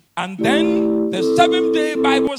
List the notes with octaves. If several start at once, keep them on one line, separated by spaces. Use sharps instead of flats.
A3 E4 G4 D5
C4 E4 A4
C4 E4 A4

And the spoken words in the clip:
And then the seventh day Bible